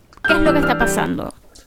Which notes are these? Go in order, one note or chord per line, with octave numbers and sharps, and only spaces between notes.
G6
G3 F6
E3 E6
D4 F6
G3 G6